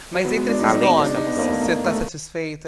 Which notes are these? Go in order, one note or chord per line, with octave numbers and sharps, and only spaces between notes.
F#3
B3
G#3
D4
D#4
D4
D#4
B3
A#3
A3
A#3
A3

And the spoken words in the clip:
Mas entre esses Além nomes, você está satisfeito?